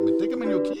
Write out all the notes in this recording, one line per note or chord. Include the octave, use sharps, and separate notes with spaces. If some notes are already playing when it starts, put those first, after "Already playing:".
Already playing: E4 G4 B4
D4 F#4 B4 D5